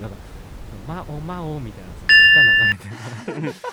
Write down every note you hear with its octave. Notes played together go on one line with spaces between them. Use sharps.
A6 F7